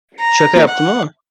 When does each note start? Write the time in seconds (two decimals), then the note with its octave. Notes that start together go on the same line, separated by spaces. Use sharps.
0.19 A#5
0.68 F#5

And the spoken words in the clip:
Şaka yaptım ama.